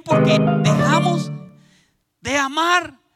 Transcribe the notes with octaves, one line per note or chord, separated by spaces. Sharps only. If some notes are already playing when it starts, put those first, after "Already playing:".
C3 D#3 G#3 B3 D#5
D#5
F5
D3 F#3 A3 D#5
D5
D5